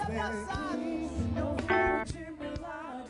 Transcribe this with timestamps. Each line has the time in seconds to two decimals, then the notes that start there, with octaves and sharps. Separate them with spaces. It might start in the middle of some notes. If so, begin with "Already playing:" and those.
0.18 B5 F#6
0.73 B3
1.17 E2 G2 A#3
1.70 A3 F4 F#4 A4 E5 G5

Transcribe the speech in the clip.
abraçados. heart